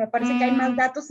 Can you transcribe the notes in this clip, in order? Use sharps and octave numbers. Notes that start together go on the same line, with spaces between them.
B3